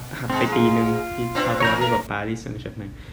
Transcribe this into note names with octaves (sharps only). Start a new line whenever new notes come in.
G#2 G#3 C4
F4
B3 C4 D4
E2 A#4 C#5 A#5 G6
A3 A#4 B4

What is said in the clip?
หักไปปีหนึ่งที่เขาไปรับอยู่กับปารีสแซงต์แชร์แมง